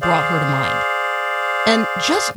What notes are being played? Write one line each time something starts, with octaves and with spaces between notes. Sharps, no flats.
G#4 C5 D5 F5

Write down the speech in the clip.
brought her to mind. And just